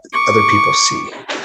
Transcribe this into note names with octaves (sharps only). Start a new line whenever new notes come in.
C#6 D6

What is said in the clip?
other people see.